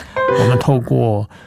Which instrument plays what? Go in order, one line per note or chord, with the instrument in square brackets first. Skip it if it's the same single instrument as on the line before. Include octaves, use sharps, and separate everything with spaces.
[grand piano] C5
C3 B4